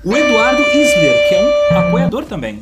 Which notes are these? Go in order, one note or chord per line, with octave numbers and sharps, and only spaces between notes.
D5
E3 F3